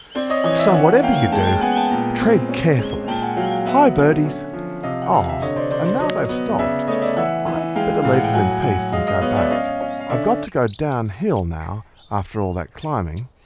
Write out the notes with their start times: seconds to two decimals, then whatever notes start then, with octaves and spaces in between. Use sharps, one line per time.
0.15 C4 C5 D5
0.30 C#5 D#5
0.44 E3 C#5 D#5
0.59 D5 E5
0.73 C#4 E5 F#5
1.02 A#3 F5 G5
1.32 G#3 G5 A5
1.47 G5 A5
1.61 B3 F#5 G#5
1.76 G5 A5
1.91 A#2
2.21 C4
2.49 C#4
2.79 G#3
3.08 A#2 G5 A5
3.22 F#5 G#5
3.37 F#3 F5 G5
3.51 F5 G5
3.66 B3 E5 F#5
3.96 D3
4.25 C#4
4.53 F3
4.83 C3 D#5 F5
5.02 F#5
5.13 C3 F5
5.29 E5
5.41 D3 C#5 D#5
5.56 C5 D5
5.71 D3 C5 D5
5.85 C5 D5
6.00 F#3 C#5 D#5
6.29 B3
6.59 C#3 D5 E5
6.88 A3 C#5 D#5
7.02 D5 E5
7.17 E3 E5 F#5
7.46 E3
7.76 G#3 F5 G5
8.02 A2 F5
8.13 F#5
8.24 G5
8.33 F#3 F#5 G#5
8.63 F#3 F#5 G#5
8.92 G#3 D#5 F5
9.07 D#5 F5
9.21 B3 C#5 D#5
9.36 D5 E5
9.50 C#4 D#5 F5
9.81 C#4
10.00 F5
10.09 D3 D5 E5